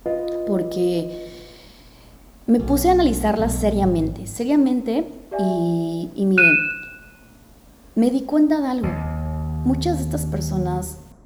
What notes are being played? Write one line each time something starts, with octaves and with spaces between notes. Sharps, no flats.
F4 B4 D#5
B1
B1
G#1
G4 D5 E5 G#5
F#6 D#7 E7
D#2 D#3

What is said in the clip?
porque me puse a analizarlas seriamente. Seriamente y, miren, me di cuenta de algo. Muchas de estas personas,